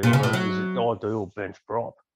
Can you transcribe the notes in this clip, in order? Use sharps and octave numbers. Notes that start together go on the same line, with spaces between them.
A#2
C#3
A2
F#3